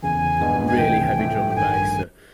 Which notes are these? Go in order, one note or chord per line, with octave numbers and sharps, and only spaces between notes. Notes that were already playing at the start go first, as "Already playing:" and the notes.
E2 C#3 E3 G#5
G2 D#3 G#3 B3 D4
G#5
C#2 C3 E3 A3 G5
A2 F3 A3
G5
A1 G2 D#3 G#5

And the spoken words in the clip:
really heavy drum and bass. So,